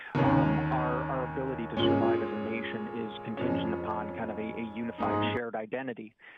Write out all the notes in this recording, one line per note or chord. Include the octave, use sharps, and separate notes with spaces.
D#2 D#3 C#4
A#2 G#3 C#4
F2 F3 C#4
G#2 G#3 D#4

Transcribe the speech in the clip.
Um, our, our ability to survive as a nation is contingent upon kind of a, a unified shared identity.